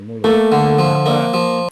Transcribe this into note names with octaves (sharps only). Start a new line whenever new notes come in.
A3 A#3 A4
D3
F3
A#3
F3